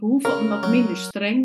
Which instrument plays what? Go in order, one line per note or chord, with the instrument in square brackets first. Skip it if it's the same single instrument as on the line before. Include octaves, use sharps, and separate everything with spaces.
[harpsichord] C#3 [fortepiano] A#4
[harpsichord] F#3